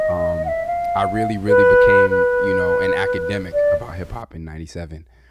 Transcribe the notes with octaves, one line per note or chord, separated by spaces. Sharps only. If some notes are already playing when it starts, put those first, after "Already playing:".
Already playing: D#5
F#5
E5
F5
B4
B4
D5